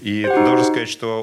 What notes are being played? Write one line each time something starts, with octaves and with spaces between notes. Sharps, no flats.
D#4 F#4 G4 C5 F#5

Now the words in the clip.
и должен сказать, что